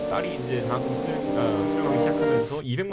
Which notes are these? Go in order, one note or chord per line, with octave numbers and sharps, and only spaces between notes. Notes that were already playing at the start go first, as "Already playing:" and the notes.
Already playing: F#2 D3 F#3 A#3 D4 D5
C4 C5
G2 D#3 G3 D4
A#3 A#4
A#3 A#4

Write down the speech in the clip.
딸이 이제 장학금 수령 아, 수령하기 시작하면서 200만